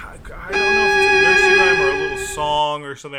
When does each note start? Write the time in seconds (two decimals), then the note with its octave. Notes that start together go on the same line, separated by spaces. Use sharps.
0.50 G4 G#5